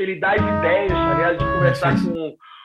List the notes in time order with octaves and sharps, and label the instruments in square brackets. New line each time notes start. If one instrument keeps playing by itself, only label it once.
[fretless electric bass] F#2 D#3 G#3 [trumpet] D#4
[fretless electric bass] C#2 C#3 E3 [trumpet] E4
[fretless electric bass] C#2 C#3 E3 [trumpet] C#5
[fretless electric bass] F#3 A3 C#4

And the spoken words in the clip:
Ele dá as ideias, tá ligado? De conversar com,